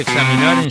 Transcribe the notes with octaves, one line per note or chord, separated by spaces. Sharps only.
B2
C3
C3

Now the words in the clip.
examinar en